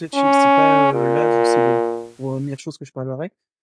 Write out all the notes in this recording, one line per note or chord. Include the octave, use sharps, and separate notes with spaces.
C#4
A#2